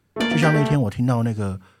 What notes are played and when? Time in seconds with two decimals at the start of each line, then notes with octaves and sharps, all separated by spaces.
0.16 A3
0.20 A#3 D5
0.31 A#3
0.42 A#3 G4
0.54 A3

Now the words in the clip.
就像那天我听到那个